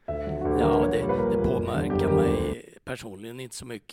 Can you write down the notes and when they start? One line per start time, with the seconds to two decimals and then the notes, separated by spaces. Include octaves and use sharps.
0.08 D2 E5
0.27 D3 F#3
0.41 D2 F#4
0.51 G4
0.61 D3 F#3 A#4
0.71 B4
0.81 A#1 C#5
0.99 A#2 G3
1.09 B4
1.18 A#1 A#4
1.36 A#2 G3
1.54 F#1
1.72 E2 D3 G3
1.90 F#1 G4
2.00 A#4
2.08 E2 D3 G3 G4
2.26 D2